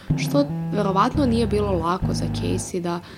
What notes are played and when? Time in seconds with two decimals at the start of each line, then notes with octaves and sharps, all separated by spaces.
0.10 D3 D#3 F3 C4
0.49 E3
1.14 C#2 G2
2.02 G#1 G#2 D#3 A#3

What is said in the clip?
Što verovatno nije bilo lako za Casey da